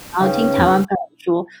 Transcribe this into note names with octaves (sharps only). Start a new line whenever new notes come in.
C#3 C#4 D#4 B4 F5 G5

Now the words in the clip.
然后听台湾朋友说，